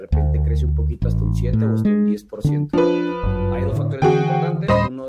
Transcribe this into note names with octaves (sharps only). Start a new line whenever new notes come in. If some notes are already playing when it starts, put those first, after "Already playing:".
D2
A1
A2
G#3
D3 C#4 D4
F3 D4 B4
G1 F#2
A2 D3
D3 E3 F#4 G#4 G5
D2 A2 G3 C5 D#5 B5